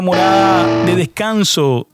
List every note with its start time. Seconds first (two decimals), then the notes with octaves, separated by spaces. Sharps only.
0.13 A#2 E4 A4 D5 G#5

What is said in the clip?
morada de descanso